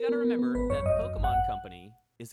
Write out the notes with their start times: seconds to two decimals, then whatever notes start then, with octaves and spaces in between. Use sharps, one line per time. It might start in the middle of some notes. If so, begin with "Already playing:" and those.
Already playing: A#4
0.09 B3
0.24 B3
0.39 B3
0.55 G#1 B4
0.70 F#2 C#5
0.86 F#2 D#5
1.02 F#2
1.17 G#1
1.24 F#5